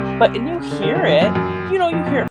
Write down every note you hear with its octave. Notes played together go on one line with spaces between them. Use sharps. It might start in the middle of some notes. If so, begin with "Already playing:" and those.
Already playing: C2 C3
C#3
D3
D#3
E3
F2 F3
F#2 F#3
F#2 F#3
F2 F3
B2